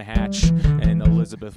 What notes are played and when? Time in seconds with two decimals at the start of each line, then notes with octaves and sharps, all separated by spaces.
0.15 G3
0.43 E3
0.64 D3
0.84 E3
1.05 E3